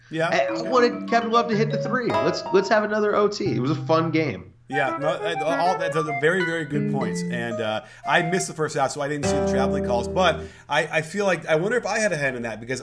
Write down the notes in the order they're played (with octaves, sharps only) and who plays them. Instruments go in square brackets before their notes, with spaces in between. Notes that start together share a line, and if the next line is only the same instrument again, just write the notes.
[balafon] C#5
E4
E5
D4
G3
C#6
A#4
D#5
D3
C#5
G#3
[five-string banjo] E4 D#5 [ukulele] G#4 C#5
[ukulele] A#5
[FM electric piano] C3
[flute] G5
E4
C#5
G#4
G5
C#4
A4
C#5
D6
F5
[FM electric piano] B5 F#6 A6 B6 C7
D3 G#3
F3 A4 B6
D#5
[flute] F5
[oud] E2 G3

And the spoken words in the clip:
Yeah, I, I wanted Kevin Love to hit the three. Let's let's have another OT. It was a fun game. Yeah, no, uh, all that's a very, very good points. And uh, I missed the first half, so I didn't see the traveling calls. But I, I feel like I wonder if I had a hand in that because